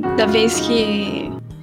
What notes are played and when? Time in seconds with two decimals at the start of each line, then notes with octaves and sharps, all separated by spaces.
0.03 F2 C#3 F#4
0.28 F4
0.53 F2 C#3 D#4
1.03 F#2 C#3